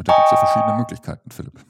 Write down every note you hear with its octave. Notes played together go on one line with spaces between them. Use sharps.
D#5 G5 G#5 A#5 C#6 D#6